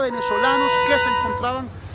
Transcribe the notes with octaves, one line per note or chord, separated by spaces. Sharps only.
B4 A#5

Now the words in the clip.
venezolanos que se encontraban